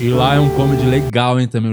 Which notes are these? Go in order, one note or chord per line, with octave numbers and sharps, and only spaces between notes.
D2 A4
D2 G4
D2 G4
D2 G4